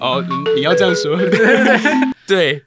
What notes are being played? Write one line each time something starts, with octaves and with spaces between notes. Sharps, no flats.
F3
C#6
A4
B4
G#4
B4
A4
A3
F#5
C4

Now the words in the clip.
哦，嗯，你要这样说，对 对对。对。